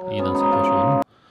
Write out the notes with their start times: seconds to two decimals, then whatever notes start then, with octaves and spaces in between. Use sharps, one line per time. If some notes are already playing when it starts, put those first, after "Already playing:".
Already playing: F#3
0.18 G#2 B3 C#4
0.34 C#4 D#4
0.43 G#2
0.51 D#4 F4
0.69 E3